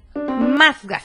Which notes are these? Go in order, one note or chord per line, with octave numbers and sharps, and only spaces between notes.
D4
C4
D4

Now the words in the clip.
Más gas.